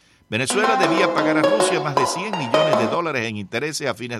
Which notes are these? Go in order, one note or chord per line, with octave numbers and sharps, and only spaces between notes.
B3
C4
E3
C5
D#4
C#5
F#4
B5
A#5
D#5
A3